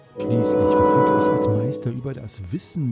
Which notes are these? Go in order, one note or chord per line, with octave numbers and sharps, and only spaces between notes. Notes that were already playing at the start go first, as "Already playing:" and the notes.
A1 G#2 D3 F#3 B4